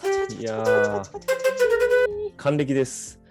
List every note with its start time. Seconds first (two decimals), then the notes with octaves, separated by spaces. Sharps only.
0.04 G4
0.66 B4
1.28 C5
1.44 C5
1.59 B4
1.70 A#4
1.80 B4
1.90 B4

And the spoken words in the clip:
パチパチパチパチパチパーチパチパチ還暦です。